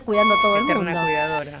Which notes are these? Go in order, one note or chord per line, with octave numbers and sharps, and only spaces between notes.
C#6
A5